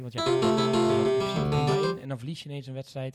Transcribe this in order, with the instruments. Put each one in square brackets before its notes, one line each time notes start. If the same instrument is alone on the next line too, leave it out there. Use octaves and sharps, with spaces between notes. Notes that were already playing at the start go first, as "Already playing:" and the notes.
[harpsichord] E4
C3 F4
A3 F4
C3 E4
A3 F4
C3
C3
G3
D2
D3
G3 D5
C5